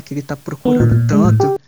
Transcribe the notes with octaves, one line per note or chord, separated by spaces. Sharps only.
B3
A#2
A#2
G#3
A2
G4